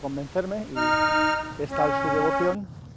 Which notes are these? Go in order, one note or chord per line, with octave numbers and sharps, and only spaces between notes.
D#4 F6
C#4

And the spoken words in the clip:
convencerme y está su devoción,